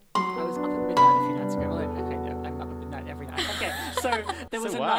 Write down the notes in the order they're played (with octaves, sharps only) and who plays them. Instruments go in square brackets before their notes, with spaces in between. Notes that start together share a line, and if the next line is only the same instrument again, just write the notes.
[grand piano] F#3 [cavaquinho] C6
[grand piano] B3
D4
B3
[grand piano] C3 [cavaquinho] B5
[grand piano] D4
G3
E2
A4
F#4